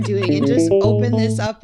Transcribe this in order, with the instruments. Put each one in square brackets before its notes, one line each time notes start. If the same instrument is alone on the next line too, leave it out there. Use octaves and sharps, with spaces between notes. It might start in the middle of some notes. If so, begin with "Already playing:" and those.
Already playing: [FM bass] A2
[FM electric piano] D3
C#3
E3
G3
[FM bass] A2 [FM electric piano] G#3
[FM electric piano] A3